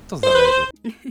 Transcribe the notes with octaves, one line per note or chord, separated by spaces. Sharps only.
C5
B4
C5